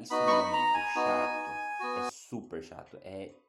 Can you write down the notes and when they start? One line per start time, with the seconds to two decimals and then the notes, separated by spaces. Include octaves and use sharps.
0.10 B3 D#4 F#4 B5
0.28 C#6
0.32 B5
0.53 A#5
0.74 G#5
0.95 B3 D#4 F#4
1.80 B3 F#4